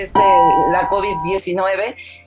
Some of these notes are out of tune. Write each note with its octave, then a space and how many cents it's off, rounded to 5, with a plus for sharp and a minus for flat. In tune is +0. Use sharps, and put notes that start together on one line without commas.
G5 +0 B5 -30